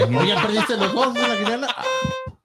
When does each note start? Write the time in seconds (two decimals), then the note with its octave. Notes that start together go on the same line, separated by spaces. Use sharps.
0.12 A#4
0.80 C5
1.15 D5
1.82 C5